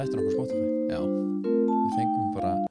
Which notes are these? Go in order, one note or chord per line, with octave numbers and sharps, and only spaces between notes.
G3 C4 D#4 G4
A4
C5
A#3 D#4 C5
G3 D4 F4
A3 C4 F4 A#4
A5
A3 D#4 G5
G3 D4 F4 F5